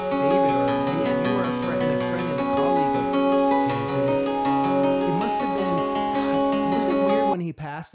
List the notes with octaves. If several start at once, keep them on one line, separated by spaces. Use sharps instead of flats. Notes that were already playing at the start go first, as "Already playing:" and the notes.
Already playing: F#3 G#4
C#4
G#4
F#3
B2
F#3
B3
B2
B2
F#3
B3
B2
F#3
C#4
G#4
B4
F#3
C#4
G#4
B4
C#3
F#3
D#4
G#4
C#3
F#3
D#4
G#4
G#3
C#4
F#4
G#3
G#3
C#4
F#4
G#3
F#3
C#4
G#4